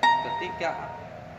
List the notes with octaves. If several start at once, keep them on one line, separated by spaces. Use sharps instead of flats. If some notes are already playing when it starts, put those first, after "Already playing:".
A#5